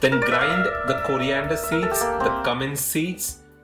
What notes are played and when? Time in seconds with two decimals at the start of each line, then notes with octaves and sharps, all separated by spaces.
0.12 A#4
0.22 D5
0.31 E5
0.41 F5
0.50 E5
0.87 E5
1.06 E5
1.63 E5
1.72 A#4
1.82 A4
1.91 G4
2.01 A#3
2.20 C4